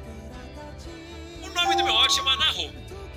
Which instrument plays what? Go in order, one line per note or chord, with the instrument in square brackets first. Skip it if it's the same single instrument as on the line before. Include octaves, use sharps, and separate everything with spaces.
[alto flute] F4 [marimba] G5
[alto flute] C#6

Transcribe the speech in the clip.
O nome do meu ódio chama Naho